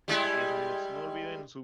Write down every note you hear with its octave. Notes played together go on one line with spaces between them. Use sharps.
G3 G#3 E4